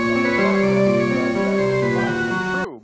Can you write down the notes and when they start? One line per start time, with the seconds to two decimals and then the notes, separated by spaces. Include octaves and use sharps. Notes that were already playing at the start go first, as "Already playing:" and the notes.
Already playing: A#2 C#5
0.16 C4
0.25 B4
0.37 G3 C5
0.50 C#5
0.62 C2 D5
0.86 A#2
0.99 C#5
1.11 C4
1.35 G3 C#5
1.51 C#5
1.58 C2 C5
1.82 A#2 B4
1.99 G4
2.07 D#2 F#4
2.31 F#3